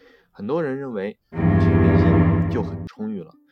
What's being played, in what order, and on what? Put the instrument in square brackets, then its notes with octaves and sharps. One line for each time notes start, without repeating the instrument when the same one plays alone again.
[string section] A#1 E2 G2